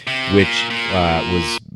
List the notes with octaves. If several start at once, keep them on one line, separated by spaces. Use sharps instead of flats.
C3
A#2
A#2